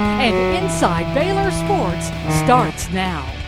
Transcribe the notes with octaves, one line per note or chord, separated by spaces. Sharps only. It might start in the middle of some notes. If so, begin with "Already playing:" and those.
Already playing: G#3
F#3
E3
D#3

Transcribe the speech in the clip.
And Inside Baylor Sports starts now.